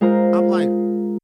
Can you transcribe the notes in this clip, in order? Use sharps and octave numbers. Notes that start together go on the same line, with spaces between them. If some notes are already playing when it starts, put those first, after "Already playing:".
G#3 F4 A#4 C5 A#5